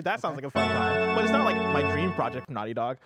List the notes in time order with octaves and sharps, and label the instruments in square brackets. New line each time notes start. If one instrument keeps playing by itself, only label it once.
[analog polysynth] F#2 A3 F#5 C#6 A6 E7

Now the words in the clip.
That sounds like a fun time. But it's not like my dream project from Naughty Dog.